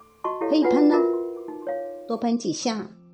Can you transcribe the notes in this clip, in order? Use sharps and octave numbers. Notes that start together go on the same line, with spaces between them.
F#4 D#5 A5 C6 C#6
E4 G4 A4 C#5 F5
D4 F4 F#4 B4 F#5
F4 F#4 A#4 E5
D#4
C#5 F5